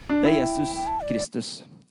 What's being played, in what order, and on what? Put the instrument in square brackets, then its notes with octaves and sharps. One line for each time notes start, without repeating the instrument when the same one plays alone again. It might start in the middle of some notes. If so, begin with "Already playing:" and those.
[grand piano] D4
[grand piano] E4 [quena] G5
[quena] G5
A5
D5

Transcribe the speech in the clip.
det er Jesus Kristus.